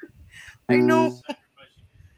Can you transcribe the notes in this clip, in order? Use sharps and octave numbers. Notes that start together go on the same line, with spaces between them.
B2